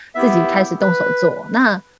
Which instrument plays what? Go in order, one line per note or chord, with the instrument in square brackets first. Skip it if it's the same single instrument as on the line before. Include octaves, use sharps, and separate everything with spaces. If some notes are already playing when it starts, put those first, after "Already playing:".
[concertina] B3 E4 G4 E5
B4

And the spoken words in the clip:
自己开始动手做。那